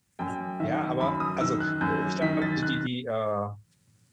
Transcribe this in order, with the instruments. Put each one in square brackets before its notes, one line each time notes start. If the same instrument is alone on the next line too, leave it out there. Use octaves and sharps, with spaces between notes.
[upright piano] F#2 G5
D#3 E5
F#2 B5
D#6
D#3 E6
F#6
F#2 G6
D#3 B6
A6
F#6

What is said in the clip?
Ja, aber also ich glaube, die, die äh,